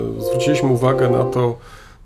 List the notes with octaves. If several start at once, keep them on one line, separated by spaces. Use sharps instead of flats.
F4 F#4 A#4 C5
C4 D4 F4 G4 B4 C5